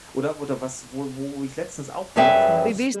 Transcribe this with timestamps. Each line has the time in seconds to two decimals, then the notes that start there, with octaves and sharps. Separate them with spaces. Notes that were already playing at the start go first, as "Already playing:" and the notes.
2.16 F#2 G3 G#4 B4 E5 G5